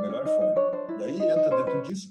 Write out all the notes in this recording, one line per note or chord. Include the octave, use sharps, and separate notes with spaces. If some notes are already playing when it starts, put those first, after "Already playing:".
Already playing: D5
C#4
D#4
D#4
D4 C#5
D4 C5
E4
E4
D#4
D#4
C#4 C5
C#4 B4